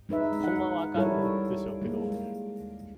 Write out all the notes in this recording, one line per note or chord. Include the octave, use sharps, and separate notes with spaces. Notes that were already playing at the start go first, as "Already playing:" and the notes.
G#3 D#4 B4 E5
D#4 F#5
G3 E4 A4 A#4 C#5
G#3 A#3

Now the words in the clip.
ほんまはあかんんでしょうけど、ん